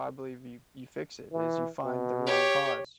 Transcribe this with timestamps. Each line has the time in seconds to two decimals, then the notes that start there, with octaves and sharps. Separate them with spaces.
1.32 E3
1.84 B2
2.26 G4 C#5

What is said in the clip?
I believe you, you fix it is you find the root cause.